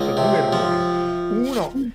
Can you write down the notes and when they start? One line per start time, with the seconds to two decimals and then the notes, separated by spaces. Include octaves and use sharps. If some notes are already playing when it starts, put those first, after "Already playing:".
Already playing: C#2 D#5
0.17 C3
0.53 F3